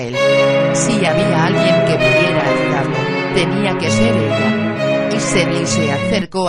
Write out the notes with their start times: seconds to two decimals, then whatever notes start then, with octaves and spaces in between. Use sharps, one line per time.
0.15 C#3 E3 G#3 C#5
1.07 C3 E3 G#3 D#5
1.54 E5
2.00 C3 D#3 F#3 D#5
2.46 C5
2.92 C#3 F#3 A4
3.85 A2 E3 G#3 C#5
4.31 E5
4.77 C#3 E3 G#3 D#5
5.24 C5
5.69 A2 F#3 C#5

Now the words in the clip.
él. Si había alguien que pudiera ayudarlo, tenía que ser ella y Serly se acercó